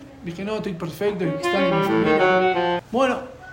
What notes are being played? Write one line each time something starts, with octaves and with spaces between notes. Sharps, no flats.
C#4
F4
C#4
G3
A2
D#3
F#3
F#4
F3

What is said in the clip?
Dije, no, estoy perfecto, extraño a mi familia. Bueno,